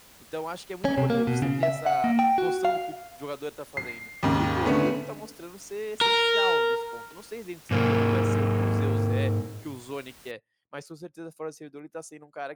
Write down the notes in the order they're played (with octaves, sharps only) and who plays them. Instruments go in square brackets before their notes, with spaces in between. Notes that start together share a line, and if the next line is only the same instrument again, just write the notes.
[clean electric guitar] C#4
C3
A#3
B2
C#3
E5
F#5
A#3
G5
F#4
F5
[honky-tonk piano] C7
D#2 G#2 C#3
D3 A3 B3 C#4
[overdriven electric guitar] A#4
[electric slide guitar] G#2 A#3